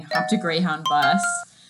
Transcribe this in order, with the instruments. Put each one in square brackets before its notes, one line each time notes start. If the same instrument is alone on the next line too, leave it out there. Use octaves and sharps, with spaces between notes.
[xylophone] D#5 F#5 A6
C6
F5 F6 G7
F6